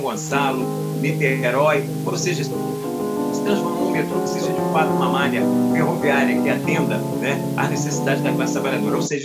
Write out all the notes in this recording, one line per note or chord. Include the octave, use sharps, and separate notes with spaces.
D#3
G#3 C4
D#3
G#3 C4
D#3
G#3 C4
D#3
G#3 C4
C3
D#3 G#3
C3
D#3 G#3
C3
D#3 G#3
C3
D#3 G#3
G#3
B3 D4 F4
G#3
B3 D4 F4
G#3
B3 D4 F4
G#3
B3 D4 F4
F3
G#3 C#4 F#4
F3
G#3 C#4 F#4
F3
G#3 C#4 F#4
F3
G#3 C#4 F#4
B2
G3 B3 D#4
B2
G3 B3 D#4
B2
G3 B3 D#4
B2
G3 B3 D#4
C#3
F3 A3
C#3
F3 A3
C#3
F3 A3
C#3
F3 A3
D3
F3 G#3 B3 D4
D3
F3 G#3 B3 D4
D3
F3 G#3 B3 D4
D3
F3 G#3 B3 D4